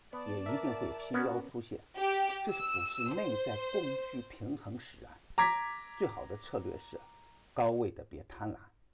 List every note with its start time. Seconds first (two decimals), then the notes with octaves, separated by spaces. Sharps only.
0.13 B3 D5 A5
0.46 A#4 E5
1.14 B3 C#4 F#4 A#4
1.97 G4
2.51 E6
3.13 C5
5.38 A#5 D6 G#6 B6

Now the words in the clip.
也一定会有新妖出现，这是股市内在供需平衡使然。最好的策略是，高位的别贪婪，